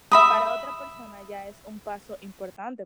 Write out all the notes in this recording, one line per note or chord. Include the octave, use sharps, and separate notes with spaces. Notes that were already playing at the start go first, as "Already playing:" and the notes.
E5 B5 D#6